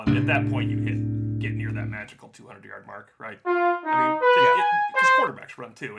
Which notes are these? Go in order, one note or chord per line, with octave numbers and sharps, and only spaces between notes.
C2 A2 C3 D4
F4
D#4
B4
G#5
C5